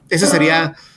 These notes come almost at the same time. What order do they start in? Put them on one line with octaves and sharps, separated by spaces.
D4 C#4 F3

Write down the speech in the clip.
Ese sería